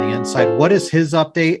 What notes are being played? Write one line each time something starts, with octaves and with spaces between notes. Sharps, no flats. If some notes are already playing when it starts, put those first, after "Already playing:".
Already playing: G#3 C#4 F#4
C#4 F4 A4 C5